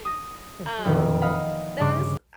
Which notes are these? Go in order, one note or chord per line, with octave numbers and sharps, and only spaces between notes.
D#6 A#6
E1 F2 A#2 D#3 E3 E4
D#5 F5 F#5 B5
G2 C#3 C#4 C6 D6